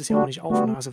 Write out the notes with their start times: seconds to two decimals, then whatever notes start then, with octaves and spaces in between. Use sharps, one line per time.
0.10 D3 G3 A3 D4 F#4
0.50 D3 G3 A3 B3 F#4